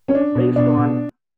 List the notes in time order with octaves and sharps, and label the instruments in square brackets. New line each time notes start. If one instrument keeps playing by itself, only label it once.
[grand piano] C#4 C#5
D4
B2
B2 D4 D5
B2